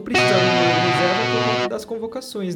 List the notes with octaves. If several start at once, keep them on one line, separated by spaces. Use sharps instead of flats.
F#4 D#5